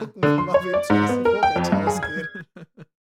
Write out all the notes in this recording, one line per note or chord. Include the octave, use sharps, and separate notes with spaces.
D3
C6
C#5
D5
G#2
B3
A#4
G5
F2
G2
G#4
G#6